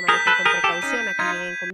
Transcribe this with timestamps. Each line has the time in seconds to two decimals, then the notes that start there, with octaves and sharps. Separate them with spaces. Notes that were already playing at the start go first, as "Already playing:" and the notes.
Already playing: B6
0.08 G#4 A#4 G6
0.27 A4 B4
0.45 G#4 A#4 G6
0.64 G4 A4
0.82 C#4 D#4 D#7
1.19 D#4 F4 G#6